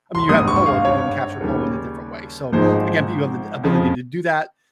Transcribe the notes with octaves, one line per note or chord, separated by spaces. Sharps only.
C6
G#1 G2 G3 D#6
C#6
F5
C#5
D#2 C#3 G3
G#1 G#2 F3 G#3 C5
F2 C#3 F3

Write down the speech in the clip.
I mean, you have POA, but we can capture POA in a different way. So again, you have the ability to do that.